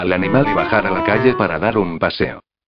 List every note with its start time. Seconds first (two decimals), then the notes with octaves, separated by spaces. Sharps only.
0.21 E3
0.45 D4
0.57 F4
0.69 D#4
0.83 F#3
0.96 E4
1.12 C3
1.30 F#4